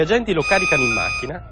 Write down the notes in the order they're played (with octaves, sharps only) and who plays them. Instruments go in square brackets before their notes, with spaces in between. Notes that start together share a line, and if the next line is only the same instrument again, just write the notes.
[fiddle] D6 D#6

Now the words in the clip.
agenti lo caricano in macchina